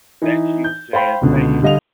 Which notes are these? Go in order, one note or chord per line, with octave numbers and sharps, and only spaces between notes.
E3 D#4
G6
C5 F5 G5 B5
C#2 B2 D3
D3 G3 D#5 F5 F7